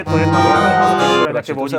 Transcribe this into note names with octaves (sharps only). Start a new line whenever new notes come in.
G2 D#3 E3
F3 A#4 G5
G3 G4 D#5 F#5
F3
C3 F4 G#4 C5 D5